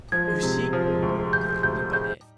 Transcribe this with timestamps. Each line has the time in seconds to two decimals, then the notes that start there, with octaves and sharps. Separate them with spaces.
0.12 F3 G#6
0.27 G#3
0.43 C3
0.57 C3
0.73 F3
0.88 G#3
1.02 D2
1.18 G#3
1.33 D2 G6
1.49 G#3
1.63 D2 G6
1.79 G#3
1.93 G#3 G6